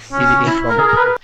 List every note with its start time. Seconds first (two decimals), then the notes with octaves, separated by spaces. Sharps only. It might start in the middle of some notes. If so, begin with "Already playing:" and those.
0.12 C#4
0.47 E4
0.69 A#4
0.79 G#4
0.88 A#4
0.97 B4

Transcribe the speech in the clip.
y, vamos.